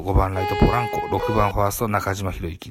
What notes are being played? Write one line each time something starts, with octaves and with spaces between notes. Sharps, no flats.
G#4
B4